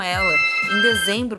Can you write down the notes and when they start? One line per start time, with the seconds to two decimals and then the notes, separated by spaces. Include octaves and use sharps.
0.17 E6 C7
0.70 G6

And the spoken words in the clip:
ela em dezembro